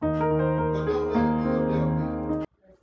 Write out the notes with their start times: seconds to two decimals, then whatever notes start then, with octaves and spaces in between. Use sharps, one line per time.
0.01 D#2 D#4
0.20 A#4
0.30 D#3
0.39 C5
0.58 D#2 A#4
0.86 D#3 G#4
1.15 D#2 A#3
1.44 D#3 C4
1.72 D#2
2.01 D#3
2.29 D#4